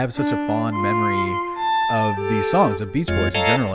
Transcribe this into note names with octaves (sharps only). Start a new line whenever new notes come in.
D4
F4 C6
A5
G4 A4
F2 G#3 F4 C#5 F6
A4 C#5 D#5 F5 A5 A#5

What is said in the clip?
have such a fond memory of these songs of beach boys in general.